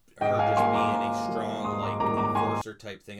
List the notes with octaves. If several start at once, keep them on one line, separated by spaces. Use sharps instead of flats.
G#2 D#5 G5
F5 G#5
G3 A#3 G#5 C6
A#5 D6
G#2
G3 A#3
G#2 C6 D#6
A#5 D6
G3 A#3 A#5 D6
A#5 D6
G#2 G#5 C6